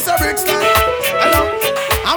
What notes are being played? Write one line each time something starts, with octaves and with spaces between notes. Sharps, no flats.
F#5
G#4
F#4
G#4
A4 E5
A4
B4
C#5
B4 E5
E4
G#4
A4
C#5
A4